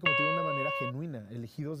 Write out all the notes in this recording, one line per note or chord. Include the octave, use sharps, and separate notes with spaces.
C#5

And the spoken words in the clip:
como te digo, una manera genuina, elegidos